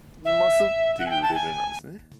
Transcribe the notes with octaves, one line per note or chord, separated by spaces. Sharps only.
E5
F#5
G#5
G5
A5
G#5